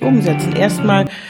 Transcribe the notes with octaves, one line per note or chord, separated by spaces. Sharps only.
D3 F4
G4
F3
D4
C#3 C#4